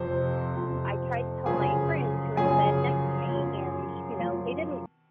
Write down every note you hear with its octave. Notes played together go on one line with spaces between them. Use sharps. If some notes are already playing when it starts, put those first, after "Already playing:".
Already playing: F2 C3 F3 C5
F2 C3 F3
F#2 C#3 F3 G#4 G#5
F#2 C#3 F3 G#4 G#5
F#2 F3
F#2 F3